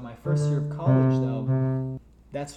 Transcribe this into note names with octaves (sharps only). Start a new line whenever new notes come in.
D3
C3
C3